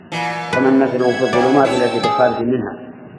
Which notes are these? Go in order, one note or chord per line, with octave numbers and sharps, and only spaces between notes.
A#2 E3
B4
E5 F#5 G#6
C3 D5
E4 C#5 G5 A5 E6
G#4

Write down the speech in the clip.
كمن مثله في الظلمات التي بخارج منها.